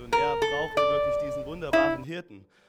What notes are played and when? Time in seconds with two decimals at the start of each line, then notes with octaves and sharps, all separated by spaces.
0.13 A#4
0.42 A4
0.77 D5
1.73 E4